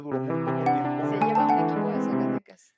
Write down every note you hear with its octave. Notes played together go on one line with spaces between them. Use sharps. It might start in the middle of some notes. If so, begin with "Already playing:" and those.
C3
E3
C3
D4 F#5
D4
D3
A3 G#5
D4 A5
F#5 G#5
E3
G#3
C4
C3